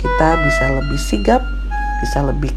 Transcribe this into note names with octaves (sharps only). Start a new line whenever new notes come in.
B4
E5
F6
G#5